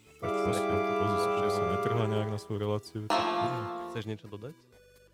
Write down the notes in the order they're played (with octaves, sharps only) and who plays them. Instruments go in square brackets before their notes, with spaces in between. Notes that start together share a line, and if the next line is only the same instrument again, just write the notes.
[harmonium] G3 E4 [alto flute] G#4 [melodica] E5 F5 D6
[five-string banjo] F3 G3 A3 A#3